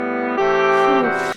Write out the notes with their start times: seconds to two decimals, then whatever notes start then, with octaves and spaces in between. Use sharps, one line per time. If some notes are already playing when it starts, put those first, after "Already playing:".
Already playing: A2 G3 B3
0.37 E3 A3 C4 G4
1.02 E2 C3 G3 C4 F#4